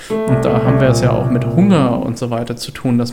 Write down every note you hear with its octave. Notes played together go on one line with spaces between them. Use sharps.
A3
C2
A3
C2
A#2
C2
C2
A#2
G3
C4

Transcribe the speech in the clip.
und da haben wir es ja auch mit Hunger und so weiter zu tun, dass